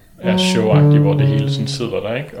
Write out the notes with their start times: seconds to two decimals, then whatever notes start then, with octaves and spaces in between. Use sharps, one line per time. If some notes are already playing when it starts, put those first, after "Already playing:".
0.24 F#3
0.72 D3
1.19 C#3